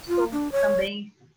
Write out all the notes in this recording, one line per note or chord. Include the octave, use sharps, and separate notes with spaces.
F4
D4
C#5